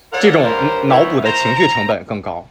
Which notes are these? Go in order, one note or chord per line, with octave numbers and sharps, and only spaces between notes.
F4 A4 A#4 C#5 D5 F#5
G2 A#4 C5
E3 B3 D#4 E4 C#5
C5 A#5
A#5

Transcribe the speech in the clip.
这种脑补的情绪成本更高。